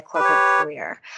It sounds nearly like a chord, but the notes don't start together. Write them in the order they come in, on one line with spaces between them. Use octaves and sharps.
B4 G4 C#5